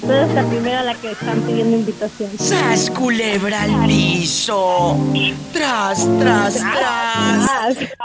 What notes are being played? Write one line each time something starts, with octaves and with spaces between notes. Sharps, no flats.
A#2 G3 A#3 D#4 G#4
D3 F3 A#3
D3 F#3 A#3 D#4 F#4
D#2 D#3 G#3 C4
D2 D3 G3 C4
A2 F3 A3 C#4 F4
G#2 F3 G#3 C4 D#4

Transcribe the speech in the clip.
tú eres la primera a la que están pidiendo invitación. ¡Sas, culebra al piso! ¡Tras, tras, tras!